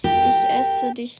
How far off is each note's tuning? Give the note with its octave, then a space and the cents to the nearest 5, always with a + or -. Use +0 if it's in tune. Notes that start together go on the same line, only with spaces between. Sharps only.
G4 +0 A#4 -30